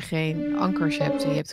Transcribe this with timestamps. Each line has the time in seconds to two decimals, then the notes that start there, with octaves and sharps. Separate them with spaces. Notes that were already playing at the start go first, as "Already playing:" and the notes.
0.25 D4
1.00 A3 C#4 C5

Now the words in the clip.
geen ankers hebt, je hebt